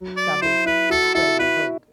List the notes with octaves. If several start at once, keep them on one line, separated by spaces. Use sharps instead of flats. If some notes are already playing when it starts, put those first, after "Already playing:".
Already playing: F#3
D5
E4 C5
E4 B4
F#4 A4
E4 A4
E4 B4